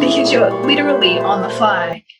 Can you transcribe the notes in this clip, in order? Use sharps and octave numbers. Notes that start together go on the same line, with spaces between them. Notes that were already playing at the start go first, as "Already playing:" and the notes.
Already playing: A2 E3 G#3 C#5
A#2 G3
D5
C#5
A#2 G3 C5
B4
C5
A#2 F3 A3 C5
B4 C5
A#2 F3 A3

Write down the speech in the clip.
because you're literally on the fly.